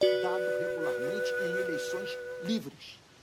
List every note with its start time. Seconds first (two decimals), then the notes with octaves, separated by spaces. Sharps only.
0.01 F#4 B4 D5